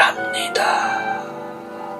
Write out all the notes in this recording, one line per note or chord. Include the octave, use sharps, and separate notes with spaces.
A2 F#5
F5
F#3 A#3
F#5
A2 G5